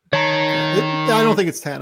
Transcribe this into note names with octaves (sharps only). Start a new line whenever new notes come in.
D#3 C#5 A5 A#5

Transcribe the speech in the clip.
Yeah, it, I don't think it's ten.